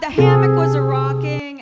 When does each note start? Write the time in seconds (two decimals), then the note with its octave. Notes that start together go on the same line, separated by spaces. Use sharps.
0.18 C3 C4 G#4 A4